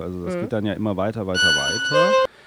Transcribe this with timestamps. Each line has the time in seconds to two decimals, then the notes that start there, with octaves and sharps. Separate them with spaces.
1.36 F#6
1.92 C5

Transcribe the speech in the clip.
Also das geht dann ja immer weiter, weiter, weiter.